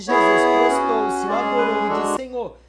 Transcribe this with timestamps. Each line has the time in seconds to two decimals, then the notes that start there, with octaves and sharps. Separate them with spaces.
0.08 B3 E4 G#4 C#5
0.68 C#4 F#4
1.28 G#3 C#4 G#4 D5
1.58 B4
1.88 G#3 D4 F#4 A4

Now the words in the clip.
Jesus, prostou-se, o adorou e disse: Senhor,